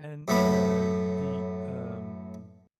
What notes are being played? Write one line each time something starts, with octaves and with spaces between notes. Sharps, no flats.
F#2 A2 A3 B3 B5